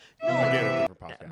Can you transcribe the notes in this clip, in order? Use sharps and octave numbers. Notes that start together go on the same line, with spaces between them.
C3 E3 B3 E5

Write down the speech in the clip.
No, again, a different podcast.